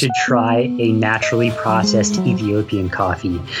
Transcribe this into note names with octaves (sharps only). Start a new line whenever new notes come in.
F#5
B3
D#5
F#3
G#3
F#3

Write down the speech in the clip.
you should try a naturally processed Ethiopian coffee